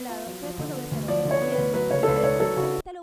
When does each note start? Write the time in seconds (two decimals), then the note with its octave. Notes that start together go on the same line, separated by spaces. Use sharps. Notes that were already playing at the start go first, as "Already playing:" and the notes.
Already playing: B3
0.09 F4
0.26 F#3
0.43 F3
0.59 D3
0.75 B3
0.91 D2
1.08 F3 D5
1.25 D3
1.31 C#5
1.42 B3
1.52 B4
1.58 D2
1.74 F#3 B4
1.91 C#3 C#5
2.03 A4
2.07 C#2 B4
2.16 D5
2.23 C#2 C#5
2.40 F#3 A4
2.56 C#3 F#4